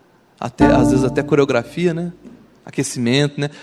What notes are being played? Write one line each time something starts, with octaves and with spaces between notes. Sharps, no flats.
A1 C#3 A#3 D4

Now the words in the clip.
até às vezes até coreografia, né? Aquecimento, né?